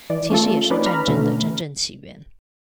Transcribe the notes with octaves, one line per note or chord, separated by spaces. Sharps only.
E3 D5
A3 C#4 F4 A4
C#4 D#4 B4 D5
A#5 B5 F6
B2 D3 A3 C#4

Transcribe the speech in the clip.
其实也是战争的真正起源。